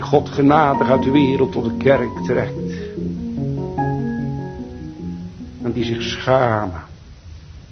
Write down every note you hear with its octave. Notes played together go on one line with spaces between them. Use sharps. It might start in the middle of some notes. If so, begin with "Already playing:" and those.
Already playing: C#3
F#2
G#3
B3
A#3 A#5
F#2
F3
F#2
A#3
F#2
G#3 B5
F2 A#5
C#3 B4
F2 A#4
G#3
F2
A#3
C#3
F#3
C#3 G#5
A#3
C#3
F#3
B3
D#3
F2
F#3
B3
B3
A#2
F#3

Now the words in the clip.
God genadig uit de wereld tot de kerk trekt. En die zich schamen.